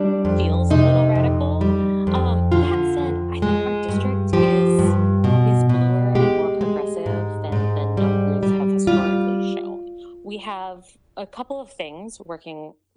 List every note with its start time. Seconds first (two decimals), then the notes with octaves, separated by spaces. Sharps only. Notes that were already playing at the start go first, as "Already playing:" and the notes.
Already playing: G3 D4
0.25 F2
0.70 C3 D#4
1.15 F2
1.61 G3
2.07 F2
2.52 D3 F4
2.98 F2
3.42 G#3
3.89 G2
4.33 F3 G4
4.79 G2
5.24 B2
5.69 B2
6.15 G#3 G4
6.61 G#3
7.06 G#2
7.52 G#2
7.97 G3
8.43 G3
8.87 G3 F4